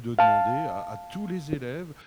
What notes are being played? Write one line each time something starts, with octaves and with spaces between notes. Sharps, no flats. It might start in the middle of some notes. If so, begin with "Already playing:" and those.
F5 A5